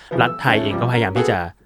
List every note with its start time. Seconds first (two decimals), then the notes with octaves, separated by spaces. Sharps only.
0.11 D#1 E3 F3 B3
0.27 E6
0.47 D#2 A3 C#4
0.71 C3 F3 G3
0.93 C#4 A#4
1.15 B3 F#4 G#4 A4